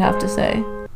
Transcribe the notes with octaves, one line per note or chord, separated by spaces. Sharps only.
G#3 C5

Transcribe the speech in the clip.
have to say.